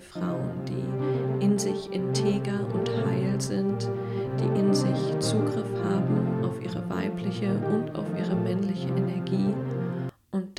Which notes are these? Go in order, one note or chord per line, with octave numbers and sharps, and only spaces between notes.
F3 D#4
C3
F3
C3
C3
G3
C3 D4
C3 A#3
G3 A3
G3
G3 A3
G3
G3
C3
G3 A3
C3
G3
A#2
G3 A3
A#2 A#3
C3 A3
C3
G3
G3
G3
A#2
G3
A#2
G3
C3
G3 A3
G3 D#4
C3 D4
D#3 C4
G3 A#3
D#3 A#3
A#2 C4
G3 D4
A#2
G3
F3 F4
C3 D#4
F3 D4
C4
C3 A3
A2
A2
F3
F3
F3 A3
F3
A#2
A#2
D#3 A#3
D#3 G4
D#3
D#3
F3 A3
F3 A3
G3
A#2 A3
F3
F3
C3
F3 G3
F3
C3
G3
C3 A3
C4
C3
A#3
F3
C3